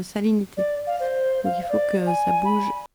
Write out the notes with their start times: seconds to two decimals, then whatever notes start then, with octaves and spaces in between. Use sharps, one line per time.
0.57 D5
0.87 F5
1.00 C5
1.44 F5
1.69 D5
2.07 G#5
2.45 B5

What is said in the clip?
salinité. Donc il faut que ça bouge